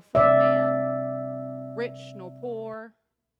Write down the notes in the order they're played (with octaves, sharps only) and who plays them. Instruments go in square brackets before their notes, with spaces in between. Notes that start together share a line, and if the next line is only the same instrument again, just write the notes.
[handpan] C3 D5 E5